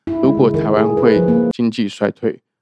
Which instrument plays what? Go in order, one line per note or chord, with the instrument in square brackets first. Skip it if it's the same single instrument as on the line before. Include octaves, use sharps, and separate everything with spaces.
[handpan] E4
G#3
C#3
D#3
G#4
B4
F3
A#3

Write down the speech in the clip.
如果台湾会经济衰退，